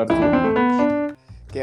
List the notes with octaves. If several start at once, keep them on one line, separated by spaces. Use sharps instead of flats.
F2 E3 E4
D4
C4
A3
B3
D4